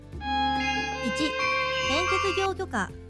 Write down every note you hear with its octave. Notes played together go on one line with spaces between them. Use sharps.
C4 G#5
C7 D#7 F7
C5
C#6 D7
F7 F#7
D6 F6 C7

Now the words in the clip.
1建設業許可